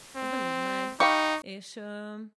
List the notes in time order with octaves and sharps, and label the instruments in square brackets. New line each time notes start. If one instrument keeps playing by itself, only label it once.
[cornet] C4
[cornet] D#4 [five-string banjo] G4 F5 B5 [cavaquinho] C#6